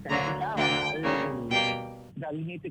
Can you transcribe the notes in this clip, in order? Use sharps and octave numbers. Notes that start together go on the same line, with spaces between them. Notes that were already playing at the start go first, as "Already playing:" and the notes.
D2 D3 F#3 A#3 A#5
D2 D3 A#3 G5
D2 C#3 G3 A#3
B2 G3 A#3 G5